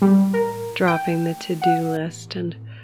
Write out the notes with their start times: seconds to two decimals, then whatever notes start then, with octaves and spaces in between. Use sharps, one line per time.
0.02 G3
0.34 A#4
0.87 G5
1.62 F#5